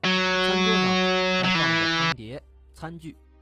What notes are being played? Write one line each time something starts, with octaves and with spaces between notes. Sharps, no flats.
F#3
F#3
E3